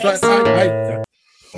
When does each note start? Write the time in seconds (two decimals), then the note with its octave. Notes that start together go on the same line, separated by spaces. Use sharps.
0.23 A#3
0.45 A2